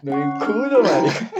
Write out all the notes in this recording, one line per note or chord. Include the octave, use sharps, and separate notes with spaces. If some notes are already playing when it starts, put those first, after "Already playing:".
C#4 F#5 C#6
D4 F6
D#4 E4 F#4 A#4 B5
D#4 C5 G5 A#5